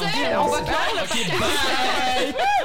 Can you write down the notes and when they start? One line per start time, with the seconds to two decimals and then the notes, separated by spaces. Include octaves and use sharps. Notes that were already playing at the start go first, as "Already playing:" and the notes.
0.23 E5
0.31 D5
0.39 A5
0.47 B4
0.54 A#5